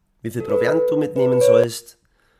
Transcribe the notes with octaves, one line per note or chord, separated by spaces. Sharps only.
A4
B4
B4
B4
C#5